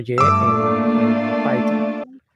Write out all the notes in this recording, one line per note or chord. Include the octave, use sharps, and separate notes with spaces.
G2 A3 D6 E6
A#3 D4 F4